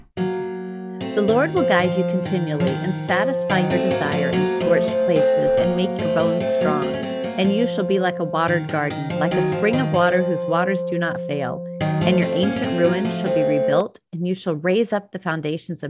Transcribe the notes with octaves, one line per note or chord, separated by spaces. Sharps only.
F#3 A#3
A3 C4
D#3
F3
D#3
F3
D#3
F3
D#3
F3
D#3 F#3
A3 C4
F#3 A#3
A#3
F3 A3
F#3 A#3
F3 A3
F3
A3 C4
F#3 A#3
F3 A3
A3 C4
A3 C4
F#3 A#3
A3 C4
C#4
A3 C4
F#3 A#3
F3
D#3
D#3
D#3
F3
D#3 F#3
F3
D#3
F3
D#3 F#3
F3 A3
A3 C4
A#3 C#4
C#4
A3 C4
F#3 A#3
F3 A3
A3 C4